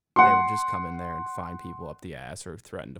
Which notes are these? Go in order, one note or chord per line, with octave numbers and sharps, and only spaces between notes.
F#5 C6